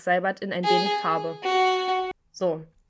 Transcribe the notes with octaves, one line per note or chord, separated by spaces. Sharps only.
G#4
F#4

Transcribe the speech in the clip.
Seibert in ein wenig Farbe. So,